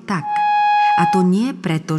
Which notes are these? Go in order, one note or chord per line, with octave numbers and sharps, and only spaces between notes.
G#5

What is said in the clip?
tak. A to nie preto,